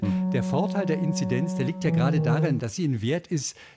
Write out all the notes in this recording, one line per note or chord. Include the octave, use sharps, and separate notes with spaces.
F#3
E3
D#3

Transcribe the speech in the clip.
Hm. Der Vorteil der Inzidenz, der liegt ja gerade darin, dass sie ein Wert ist,